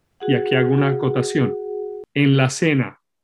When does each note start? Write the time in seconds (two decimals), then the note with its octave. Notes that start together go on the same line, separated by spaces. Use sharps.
0.20 F#4 G#4 F#5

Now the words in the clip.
Y aquí hago una acotación. En la cena,